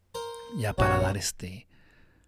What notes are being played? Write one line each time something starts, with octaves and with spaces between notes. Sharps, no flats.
A#4 C5
A#1 C3 A#3 F#4 C#5